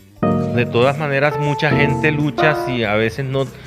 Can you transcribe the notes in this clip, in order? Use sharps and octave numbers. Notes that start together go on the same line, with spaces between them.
G#2 D3 F#3 A#3 D#5
A4 A5
F2 C3 A#3 E4 A4 A5
F4 D5 D#5 F#5 B5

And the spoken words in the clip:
De todas maneras, mucha gente lucha si a veces no,